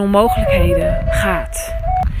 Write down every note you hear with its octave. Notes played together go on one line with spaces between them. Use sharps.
F#5
E5
C#5
C5
C#5
D#5
E5
E5
E5
E5
F#5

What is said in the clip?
onmogelijkheden gaat.